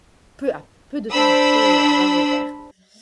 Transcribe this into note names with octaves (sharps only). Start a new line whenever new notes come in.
D4 C5 B5 E6